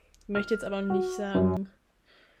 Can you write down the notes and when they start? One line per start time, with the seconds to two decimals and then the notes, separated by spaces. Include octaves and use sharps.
0.35 F6
0.90 F#4
1.35 F#2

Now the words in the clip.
Ich möchte jetzt aber nicht sagen,